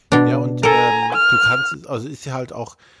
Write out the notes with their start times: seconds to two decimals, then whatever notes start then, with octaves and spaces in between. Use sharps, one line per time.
0.12 B2 D4
0.63 A4 A#4 G#5 A#5
1.13 F6